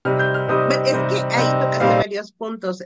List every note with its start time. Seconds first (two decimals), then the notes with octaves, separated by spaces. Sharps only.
0.05 C3 G3 C4 D#4 F6
0.19 G6
0.34 F6
0.48 C3 G3 C4 D#4 D#6
0.92 C3 G3 C4 D#4
1.36 C3 G3 C4 D#4
1.80 A#2 G3 C4 D#4 F5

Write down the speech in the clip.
bueno, es que ahí tocaste varios puntos.